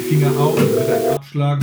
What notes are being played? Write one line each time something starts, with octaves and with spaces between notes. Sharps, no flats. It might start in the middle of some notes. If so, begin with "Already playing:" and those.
Already playing: B3 E4 F#4
B3 G4
A4
E4
A#4
B3 B4
E5
E4
F5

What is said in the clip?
Finger auf, es wird ein Abschlag